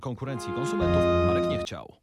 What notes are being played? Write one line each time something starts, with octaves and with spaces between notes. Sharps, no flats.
G#3 F4
F2 D#5